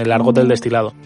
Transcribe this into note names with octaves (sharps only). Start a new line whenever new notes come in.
A#3